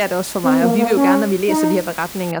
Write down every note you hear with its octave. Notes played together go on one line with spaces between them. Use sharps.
C4
A#3
A#3
C#4
D#4